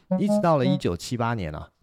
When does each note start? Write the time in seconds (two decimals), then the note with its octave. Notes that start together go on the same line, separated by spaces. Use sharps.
0.11 F#3
0.28 G#3
0.63 F#3